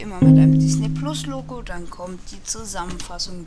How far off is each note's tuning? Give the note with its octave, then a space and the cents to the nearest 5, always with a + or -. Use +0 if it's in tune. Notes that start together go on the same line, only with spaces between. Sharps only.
D#3 +0 C4 +0